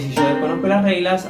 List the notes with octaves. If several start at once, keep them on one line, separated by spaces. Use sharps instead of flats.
C4 D4 A#4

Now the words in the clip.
si yo desconozco las reglas,